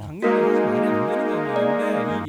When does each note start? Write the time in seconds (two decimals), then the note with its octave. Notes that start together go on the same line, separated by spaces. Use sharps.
0.22 G#3 A#3 D#4 F#4 A#4
1.56 D5